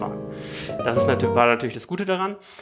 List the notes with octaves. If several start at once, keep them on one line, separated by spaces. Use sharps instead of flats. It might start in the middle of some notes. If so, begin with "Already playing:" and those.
Already playing: D2 C3 D#3 G#3 D5
E5
D#5
D5
G2 E3 G3 A#3 C#5
A#4